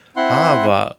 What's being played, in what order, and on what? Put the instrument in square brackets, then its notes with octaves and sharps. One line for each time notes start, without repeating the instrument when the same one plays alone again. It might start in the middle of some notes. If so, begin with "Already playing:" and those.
[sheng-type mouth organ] C4 E4 F#5 C6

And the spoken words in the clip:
hafa